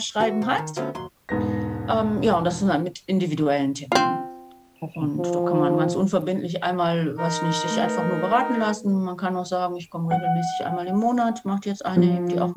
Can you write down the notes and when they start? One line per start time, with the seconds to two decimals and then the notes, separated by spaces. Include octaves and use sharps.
0.20 E3 F#4
0.42 C3
0.58 D#3
0.76 D3 F3 F#3 A3 B3 C#4
0.95 D#2 F#3 C6
1.29 E1 G#2 B3 A#6
3.92 C4 F4
5.18 F3
7.18 D#4 A#4
7.66 A3 B4
10.11 F#5
11.96 F3